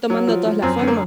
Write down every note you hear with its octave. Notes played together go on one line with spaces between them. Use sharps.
F#3
F3
F3
F#2 C4
D3 B3
A#3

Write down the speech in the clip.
tomando todas las formas,